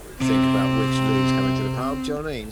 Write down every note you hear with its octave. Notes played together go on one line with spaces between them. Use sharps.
C3 C4